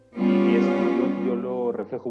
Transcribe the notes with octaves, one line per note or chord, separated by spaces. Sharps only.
G3 B3 C#4 F4